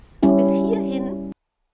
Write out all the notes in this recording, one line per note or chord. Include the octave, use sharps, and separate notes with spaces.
G3 C#4 E4 G4